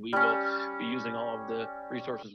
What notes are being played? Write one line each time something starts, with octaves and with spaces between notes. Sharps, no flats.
G3 C#4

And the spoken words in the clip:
we will be using all of the resources